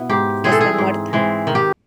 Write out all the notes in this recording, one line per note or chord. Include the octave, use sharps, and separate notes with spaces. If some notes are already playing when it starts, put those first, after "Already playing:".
Already playing: B2 B3 E4
G#2 G4
E3 G#3 C4 G#4
A4
G#4
G#2
E3 G#3 C4
D#3
G4